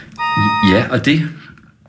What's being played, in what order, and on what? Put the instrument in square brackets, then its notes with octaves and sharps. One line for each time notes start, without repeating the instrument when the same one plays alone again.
[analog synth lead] A#5 [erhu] D#6